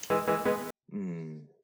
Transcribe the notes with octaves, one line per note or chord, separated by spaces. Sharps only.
E3 G#3
E3 G#3
G#3 B3